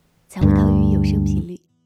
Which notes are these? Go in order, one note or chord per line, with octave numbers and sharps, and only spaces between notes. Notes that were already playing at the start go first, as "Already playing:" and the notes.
D2 G2